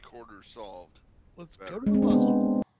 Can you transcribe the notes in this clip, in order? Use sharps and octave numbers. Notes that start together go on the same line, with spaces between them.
G#3
C4
D4
B3